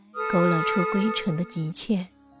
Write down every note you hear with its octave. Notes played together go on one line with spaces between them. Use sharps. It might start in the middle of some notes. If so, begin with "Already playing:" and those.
A4 B4 D#6 F6